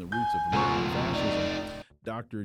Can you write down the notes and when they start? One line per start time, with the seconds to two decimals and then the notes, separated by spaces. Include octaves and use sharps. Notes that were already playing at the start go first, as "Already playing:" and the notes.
0.12 G#5 G6
0.53 F1 C#2 B2 F3 C#6
1.14 C3 D#4 D5